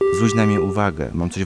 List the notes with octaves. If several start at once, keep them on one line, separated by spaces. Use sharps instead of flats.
G4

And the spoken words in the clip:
zwróć na mnie uwagę, mam coś